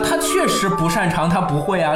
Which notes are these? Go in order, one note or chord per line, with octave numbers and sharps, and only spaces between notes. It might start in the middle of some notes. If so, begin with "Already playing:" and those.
Already playing: D4 F#4 A4
D#6
D6
D6
D6
A5
A5
F#5
C6
G5
F#5
D5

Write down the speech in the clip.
他确实不擅长，他不会啊。